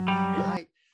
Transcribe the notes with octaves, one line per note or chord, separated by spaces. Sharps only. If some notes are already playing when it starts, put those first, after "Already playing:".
Already playing: F#3
G3